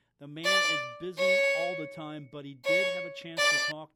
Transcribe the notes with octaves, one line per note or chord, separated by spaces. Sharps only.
D5
C#5
C#5
D5